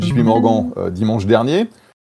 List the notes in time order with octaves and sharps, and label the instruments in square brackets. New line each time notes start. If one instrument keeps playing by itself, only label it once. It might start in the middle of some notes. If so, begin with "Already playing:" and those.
[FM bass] F3
C#3
D#3
A#3
B3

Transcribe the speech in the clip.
JP Morgan euh, dimanche dernier,